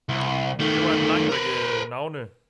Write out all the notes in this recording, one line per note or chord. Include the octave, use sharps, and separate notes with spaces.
C2
D#3 A3
A#4 B4